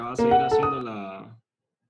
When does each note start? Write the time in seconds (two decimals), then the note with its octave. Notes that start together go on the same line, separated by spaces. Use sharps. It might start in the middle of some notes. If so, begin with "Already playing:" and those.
0.19 A#3
0.31 F#5
0.51 A4
0.63 D#6